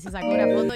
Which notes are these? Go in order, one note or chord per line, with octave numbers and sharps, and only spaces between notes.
A#3 D#4 D5 F5
C5 D#5
A#4 D5
G4